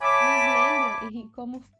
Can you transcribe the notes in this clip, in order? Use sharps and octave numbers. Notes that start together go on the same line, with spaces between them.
C#5 E5 G#5 A5 B5 D6